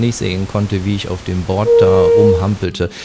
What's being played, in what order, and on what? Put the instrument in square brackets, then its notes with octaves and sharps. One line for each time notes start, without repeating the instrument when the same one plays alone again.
[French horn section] A#4